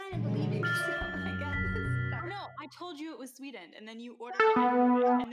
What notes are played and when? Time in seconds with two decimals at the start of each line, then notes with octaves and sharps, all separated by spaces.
0.12 A#2 D3 E3 F#3 G#3
0.63 F4 D5 E5 F6 A6 F#7
1.01 F#2 G3
1.53 D#1 B6
1.84 B2
4.40 A4
4.56 B3